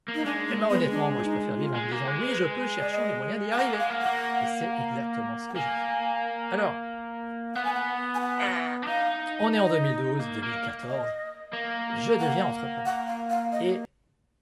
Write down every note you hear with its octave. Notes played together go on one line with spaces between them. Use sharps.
A#3
D#4
G#3 D4
A#3
B3
D4
F4
D#4
F4
G#3
A#3
G#3
B4
D5
D#5
F5
A#3 F#5
G#3
F5
A#3
A#3 F#5
F#5
A#3 G#5
B3 F#5
G#5
F#5
G#5
F#5
D4
D#4 F5
D#5
A#3
A#3
D#5
A#3
F#5
F#5
F5
F5
D#5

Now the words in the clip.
Eh bien honnêtement, moi je préfère vivre en me disant oui, je peux, cherchons les moyens d'y arriver. Et c'est exactement ce que j'ai fait. Alors, on est en 2012, 2014, je deviens entrepreneur. Et